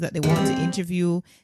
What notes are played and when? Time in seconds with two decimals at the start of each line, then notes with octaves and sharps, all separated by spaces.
0.23 G#3
0.29 G3
0.36 C4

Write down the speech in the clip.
that they want to interview